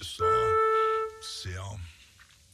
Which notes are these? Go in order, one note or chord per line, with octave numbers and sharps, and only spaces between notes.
A4 E6